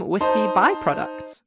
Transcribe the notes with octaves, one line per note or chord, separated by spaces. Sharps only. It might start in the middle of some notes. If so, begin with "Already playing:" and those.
D#4 C5 A5 C6